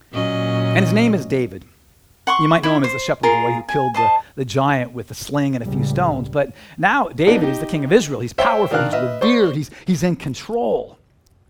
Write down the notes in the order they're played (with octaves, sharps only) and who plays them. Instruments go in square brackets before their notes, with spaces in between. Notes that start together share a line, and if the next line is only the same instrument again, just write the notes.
[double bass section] A#2 [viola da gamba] F#3 C#4 D#5
[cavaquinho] F#5 C6 C#6
E4 D5
C5
F4 G#4 A#4 F5
G#5
C5 D#5 A5
[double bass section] C#2 A2 G3
[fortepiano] B2 B3 D4 D#4
D#4 G4
C5 C#5 E5 G5
D#3 D4 A#4 F5 F6 F#6
B4 D#5 E5 F6
C5 D5 C#6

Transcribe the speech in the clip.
And his name is David. You might know him as the shepherd boy who killed the, the giant with a sling and a few stones. But now David is the king of Israel. He's powerful, he's revered, he's, he's in control.